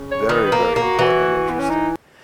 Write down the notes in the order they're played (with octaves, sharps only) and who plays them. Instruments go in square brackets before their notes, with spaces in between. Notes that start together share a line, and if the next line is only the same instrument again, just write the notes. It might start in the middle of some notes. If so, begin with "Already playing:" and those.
Already playing: [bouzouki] C#3
[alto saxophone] C#5
[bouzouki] D#3 [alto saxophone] B4
[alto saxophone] B4
[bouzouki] A#3
[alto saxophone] A#4
[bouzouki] A#3
[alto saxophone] F#4
[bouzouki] E3 [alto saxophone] F#4
[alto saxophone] B3
C#4
D#4